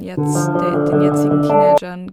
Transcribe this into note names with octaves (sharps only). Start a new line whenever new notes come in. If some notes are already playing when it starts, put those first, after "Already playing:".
D3
F3
F3
D3
D3
D3
D3
D4